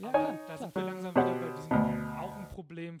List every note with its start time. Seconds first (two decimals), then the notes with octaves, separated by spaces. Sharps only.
0.14 D#4 C#5 G#5
0.76 F#3
1.16 B2 F#4 G4 C5 C#5 F#5
1.71 D2 B2